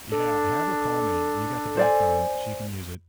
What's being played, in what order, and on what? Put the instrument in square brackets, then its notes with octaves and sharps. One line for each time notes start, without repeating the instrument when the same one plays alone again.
[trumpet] D4 [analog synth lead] A4
[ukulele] C5 D5 G#5